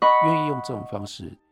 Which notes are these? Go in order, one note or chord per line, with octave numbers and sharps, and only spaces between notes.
D#5 F#5 B5 C#6